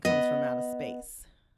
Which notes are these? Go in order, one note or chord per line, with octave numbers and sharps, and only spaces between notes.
B3 D#5